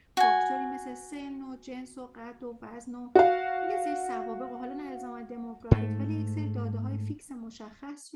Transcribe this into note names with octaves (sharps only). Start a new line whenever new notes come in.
F#4 G#5
F#4 F5
G#2 A3